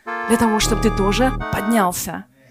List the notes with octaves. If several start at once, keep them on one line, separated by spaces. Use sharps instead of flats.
A#3 F4 A4
D#1 G#4 D6
A3 D#4 F#5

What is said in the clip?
Для того, чтобы ты тоже поднялся.